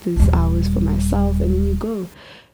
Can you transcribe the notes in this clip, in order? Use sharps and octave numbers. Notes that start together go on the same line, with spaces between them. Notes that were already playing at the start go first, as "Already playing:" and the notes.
D#1 G3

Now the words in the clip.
these hours for myself and then you go.